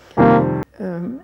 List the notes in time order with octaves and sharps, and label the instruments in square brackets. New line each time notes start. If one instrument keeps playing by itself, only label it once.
[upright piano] F2 C3 D#3 G3 C4 [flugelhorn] A#3